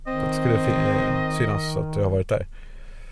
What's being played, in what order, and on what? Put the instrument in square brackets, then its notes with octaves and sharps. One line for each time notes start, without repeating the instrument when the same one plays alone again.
[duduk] D#3 [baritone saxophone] C4 [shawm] D#5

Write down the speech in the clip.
så att det skulle eh, synas att jag har varit där.